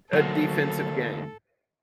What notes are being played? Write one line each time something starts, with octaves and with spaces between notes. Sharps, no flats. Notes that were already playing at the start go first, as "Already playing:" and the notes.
D2 F#3 A#3 F#4 A4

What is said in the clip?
a defensive game.